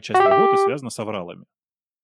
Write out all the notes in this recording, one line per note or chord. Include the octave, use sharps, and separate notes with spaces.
F#4
G4
E5
G4